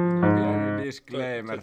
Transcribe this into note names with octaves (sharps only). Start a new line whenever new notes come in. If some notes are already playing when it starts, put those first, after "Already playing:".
Already playing: F3
G#2